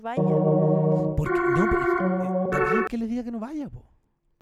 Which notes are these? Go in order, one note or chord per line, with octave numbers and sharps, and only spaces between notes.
D#3 F#3
F4 F#4
F#3
F#4 A4